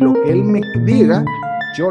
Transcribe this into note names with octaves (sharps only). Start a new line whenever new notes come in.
C4
A#4
C3
G#3
A6
A#2
A3
D3
B5
F5
A6